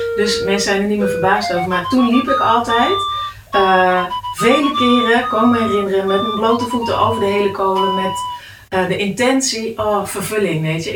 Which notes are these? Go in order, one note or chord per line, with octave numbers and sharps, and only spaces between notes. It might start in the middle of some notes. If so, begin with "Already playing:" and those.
Already playing: A#4
B4
F#5
F5
F#5
C6
C6
C#6
D6
D#6
D6
C#6
C#6
C6
B5
B5
D#6
D6
C#6
D6
D#6
D6
C6
B5
B5
A#5
B5
B5